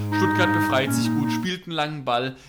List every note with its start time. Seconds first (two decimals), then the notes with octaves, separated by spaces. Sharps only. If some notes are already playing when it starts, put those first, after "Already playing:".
Already playing: G#2
0.11 D#4
0.85 A#2 C#4
1.03 D#4
1.22 D#4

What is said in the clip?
Stuttgart befreit sich gut, spielt einen langen Ball.